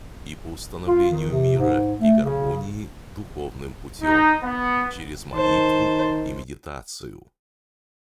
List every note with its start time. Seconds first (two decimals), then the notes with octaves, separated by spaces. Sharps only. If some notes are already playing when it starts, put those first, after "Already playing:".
0.87 F4
1.11 D#3
1.30 C3
1.58 G#2
2.00 A3
2.22 C#3
4.02 D#4
4.42 B3
5.34 D#3 C5 A5